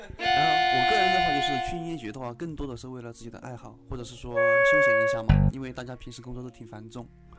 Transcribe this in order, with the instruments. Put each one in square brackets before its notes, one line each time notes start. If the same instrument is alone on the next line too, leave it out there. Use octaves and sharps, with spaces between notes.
[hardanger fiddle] F4 F#5
[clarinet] C#5
[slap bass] G1